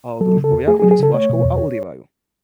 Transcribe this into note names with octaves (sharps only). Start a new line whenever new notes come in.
F#3 A4
C#3
A4
E2
A3 G#4
G#4
F#3
G#4
C#3 A4
A3 C#5
B2
E2